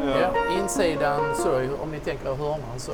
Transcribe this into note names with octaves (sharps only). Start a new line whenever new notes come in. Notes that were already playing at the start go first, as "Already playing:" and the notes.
Already playing: C#4
C#5
A#4 A#5
F4
C#4
C#5
A#4
F4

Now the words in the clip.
Ja. Ja, insidan så, om ni tänker hörnan så.